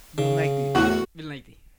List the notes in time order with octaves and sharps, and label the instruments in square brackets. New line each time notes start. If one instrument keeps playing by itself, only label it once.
[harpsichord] C#3
[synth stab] E2 A2 [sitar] F#4